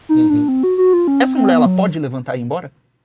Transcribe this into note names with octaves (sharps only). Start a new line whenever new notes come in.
D#4
D4
C4
F#4
F#4
F4
C#4
C4
C4
B3
F#3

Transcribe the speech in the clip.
Uhum. Essa mulher, ela pode levantar e ir embora?